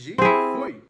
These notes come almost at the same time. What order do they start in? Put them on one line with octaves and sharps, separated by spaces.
C4 G#4 E4